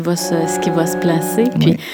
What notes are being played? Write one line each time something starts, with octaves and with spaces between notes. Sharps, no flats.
F3 F#3 D4 G#5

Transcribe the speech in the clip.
va se, ce qui va se placer. Puis,